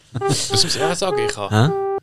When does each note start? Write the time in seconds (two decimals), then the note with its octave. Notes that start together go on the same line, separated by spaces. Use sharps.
0.21 G4
0.50 G4
0.80 G4
1.10 G#4
1.68 G4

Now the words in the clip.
Das muss ich auch sagen, ich habe